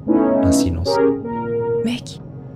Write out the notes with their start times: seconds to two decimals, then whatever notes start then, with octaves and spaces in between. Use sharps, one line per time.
0.06 A3 B3 C#4 D#4 E4
0.85 C#4 G4 G#4 A#4
1.22 A#2 A#4